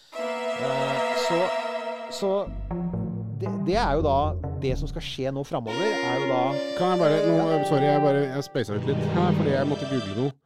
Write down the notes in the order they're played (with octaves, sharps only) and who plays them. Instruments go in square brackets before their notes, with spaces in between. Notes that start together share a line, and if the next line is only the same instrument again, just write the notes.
[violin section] A#3 B3 E5
[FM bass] G1
F3
A2
G3
F1
F2
F2
C#3
D1
[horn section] C#4 F4 [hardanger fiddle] A#4
[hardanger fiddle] D5
[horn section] G#3
D3 F3 G4
[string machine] G2 B2 D#3 G3 G#3 D#4
D5 E5 D6 G6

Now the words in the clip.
Uh, så så det, det er jo da Det som skal skje nå framover, er jo da Kan jeg bare nå, Sorry, jeg bare jeg speisa ut litt her, fordi jeg måtte google noe.